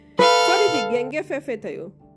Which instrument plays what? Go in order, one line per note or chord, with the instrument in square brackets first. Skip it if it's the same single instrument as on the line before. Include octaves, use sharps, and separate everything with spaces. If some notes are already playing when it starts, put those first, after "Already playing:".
[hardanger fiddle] A4 F5 [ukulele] B4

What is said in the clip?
ફરીથી ગેંગે ફેફે થયું.